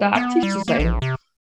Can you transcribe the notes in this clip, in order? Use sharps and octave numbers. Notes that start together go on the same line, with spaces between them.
B3
G3
A#3
A#1
C3